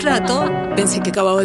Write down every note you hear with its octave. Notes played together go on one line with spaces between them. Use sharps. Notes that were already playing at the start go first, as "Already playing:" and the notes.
Already playing: F#2 G#4
F#3 F#4
C#3 F#4
B1 D#4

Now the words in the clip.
rato, pensé que acababa